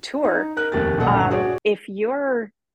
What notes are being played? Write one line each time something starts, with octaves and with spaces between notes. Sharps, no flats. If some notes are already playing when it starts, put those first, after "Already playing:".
D#4
A#4 F#6
F1 D#2 G4 A6
B1 A#2 A4 F#5
D2 G2
F#4 G#4 C#5 D5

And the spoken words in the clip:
tour um, if you're